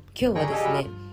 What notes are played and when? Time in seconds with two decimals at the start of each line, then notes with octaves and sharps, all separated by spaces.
0.35 D3 G#4 G5 A#5 C#6
0.51 G4 A4 D#5 F5 G#5 A5
0.63 F#4 B5 F6